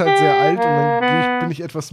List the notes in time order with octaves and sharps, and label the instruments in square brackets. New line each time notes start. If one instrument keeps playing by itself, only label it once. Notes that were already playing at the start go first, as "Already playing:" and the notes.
[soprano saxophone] G4
A#3
B3